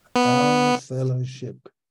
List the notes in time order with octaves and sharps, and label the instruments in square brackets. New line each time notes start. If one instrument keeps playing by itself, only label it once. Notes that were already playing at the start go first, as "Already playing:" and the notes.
[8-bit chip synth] B3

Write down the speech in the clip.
Our fellowship